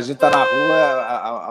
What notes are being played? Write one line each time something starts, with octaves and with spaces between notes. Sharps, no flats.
C5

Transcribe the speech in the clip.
gente tá na rua, a,